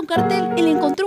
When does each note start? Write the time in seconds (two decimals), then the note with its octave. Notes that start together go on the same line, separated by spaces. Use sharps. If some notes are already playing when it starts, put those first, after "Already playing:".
0.15 C#3 F#3 A#3 C#4 F#4
0.23 G#4
0.31 F#4
0.51 A#4
0.75 F#4